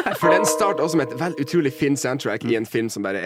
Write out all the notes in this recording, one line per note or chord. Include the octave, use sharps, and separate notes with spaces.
D#4 A#4 B4 D#5 B5 C6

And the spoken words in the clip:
for den starter også med et vel utrolig fint soundtrack i en film som bare